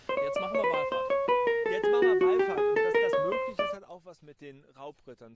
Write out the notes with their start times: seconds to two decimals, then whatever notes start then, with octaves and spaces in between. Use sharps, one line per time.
0.09 C5
0.17 C#5
0.36 D5
0.55 C#5
0.64 B4
0.74 C5
0.92 C5
1.10 C#5
1.29 B4
1.47 A#4
1.66 A4
1.84 G#4
2.02 F#4
2.21 F#4
2.39 G4
2.58 G#4
2.76 A4
2.95 A#4
3.13 C#5
3.32 C5
3.59 D5